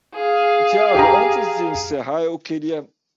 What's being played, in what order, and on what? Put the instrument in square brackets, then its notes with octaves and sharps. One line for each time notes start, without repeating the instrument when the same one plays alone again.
[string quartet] G#4 F5
[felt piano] G4 G#5 A#5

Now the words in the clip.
Tiago, antes de encerrar, eu queria